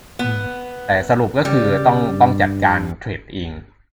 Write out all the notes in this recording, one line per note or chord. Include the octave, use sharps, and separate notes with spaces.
B3
C#3 G3
G2